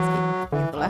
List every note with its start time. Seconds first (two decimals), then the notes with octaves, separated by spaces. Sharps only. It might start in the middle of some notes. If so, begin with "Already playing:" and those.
Already playing: E3 F#3
0.52 D3 E3